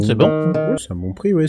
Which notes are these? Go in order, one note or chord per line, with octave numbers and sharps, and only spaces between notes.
D#3
D#3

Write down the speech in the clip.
C'est bon Ouais, c'est un bon prix, ouais.